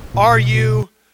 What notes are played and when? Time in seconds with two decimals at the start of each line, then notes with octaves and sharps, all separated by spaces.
0.14 A#2
0.35 B2
0.55 B2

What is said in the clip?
Are you.